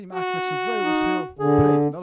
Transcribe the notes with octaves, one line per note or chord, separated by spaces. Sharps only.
F#4
D#4
D3 G#4